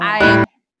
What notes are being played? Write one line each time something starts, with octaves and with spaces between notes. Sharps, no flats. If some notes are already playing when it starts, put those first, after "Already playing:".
A2 G3 F#6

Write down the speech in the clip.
i